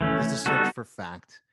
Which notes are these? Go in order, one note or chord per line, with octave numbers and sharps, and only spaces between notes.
E3 A3 C#4
G3 B3 D#4 F#4 A4